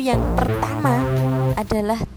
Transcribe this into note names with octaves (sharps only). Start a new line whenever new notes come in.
A#1
A2
C3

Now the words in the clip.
yang pertama adalah